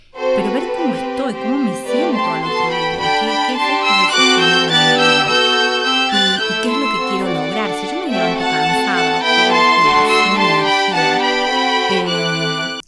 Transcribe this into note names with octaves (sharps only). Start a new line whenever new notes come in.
C4 F#4 A4 C5
B4
C4 G4
C4 G4 C5
A3 C4 G4 B4 D5
A5 C6
B3 F#4 A4 A5 C6
G5 B5
D4 A4 G5 B5
G5 B5
D4 G4 A5 C6
C6 E6
C4 F#4 A4 D6 F#6
E6 G6
B3 D4 G4 F#6 A6
E6 G6
B3 F#4 A4 E6 G6
C4 G4 E6 G6
F#6 A6
A3 E4 A4 E6 G6
C6 E6
C4 F#4 A4
D5 F#5
D4 A4
A3 C4 F#4 A4 E5 G5
F#5 A5
C4 F#4 A4
F#5 A5
B3 E4 A4 G5 B5
A5 C6
A3 D4 F#4 A4
C6 E6
D4 G4 A5 C6
G5 B5
B3 D4 G4 F#5 A5
G5 B5
C4 F#4 A4
C4 E4 A4 D6 F#6